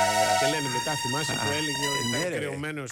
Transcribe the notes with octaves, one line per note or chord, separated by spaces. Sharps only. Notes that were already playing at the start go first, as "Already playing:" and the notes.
Already playing: E5 F#5 A#5
A#5
B5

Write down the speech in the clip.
Α, α. Και λένε μετά θυμάσαι που Α, έλεγε ότι ναι, ήταν ρε, κρυωμένος.